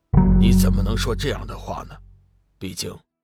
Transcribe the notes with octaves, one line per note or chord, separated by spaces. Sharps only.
F#1 F#3